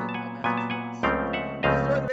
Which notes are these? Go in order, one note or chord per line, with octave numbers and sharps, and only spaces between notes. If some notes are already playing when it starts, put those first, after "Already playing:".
Already playing: A#2 F#3 B3
A5
F#5 G#5
A#2 F#3 B3 G#5
A5
F#5 G#5
C#2 C#3 F3 A3 C4 F5 G5
E5 F#5
C#2 C#3 F3 A3 C4 D#5 F5